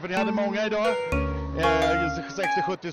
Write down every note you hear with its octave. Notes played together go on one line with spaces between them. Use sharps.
A3 E7
A#4 B4 C7
D2 C#4 D#7
A#4 F5 G#5 C#6
F5
G#5 D7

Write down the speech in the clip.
för ni hade många idag. Eh, 60-70